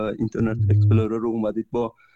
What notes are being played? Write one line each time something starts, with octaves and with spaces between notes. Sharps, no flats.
A#2
G2
G#2